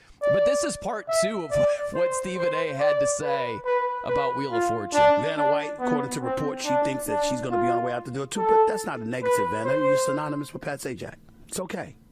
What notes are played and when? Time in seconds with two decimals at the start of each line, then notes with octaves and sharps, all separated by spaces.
0.22 D5
1.08 E5
1.51 D5
1.94 C5
2.37 C5
2.80 D5
3.22 B4
3.65 B4
4.08 B4
4.51 F4
4.94 D4
5.37 D4
5.80 B3
6.22 C4
6.65 D4
7.08 D4
7.51 F4
8.37 A4
9.23 B4
9.65 C5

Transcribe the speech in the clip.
But this is part two of what Stephen A had to say about Wheel of Fortune. Vanna White, according to reports, she thinks that she's going to be on her way out the door too, but that's not a negative, Vanna. You're synonymous with Pat Sajak. It's okay.